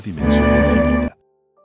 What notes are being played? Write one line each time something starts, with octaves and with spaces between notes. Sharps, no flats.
D2 B3 D5